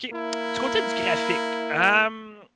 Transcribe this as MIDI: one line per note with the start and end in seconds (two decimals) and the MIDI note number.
0.12 2.03 58
0.12 2.03 64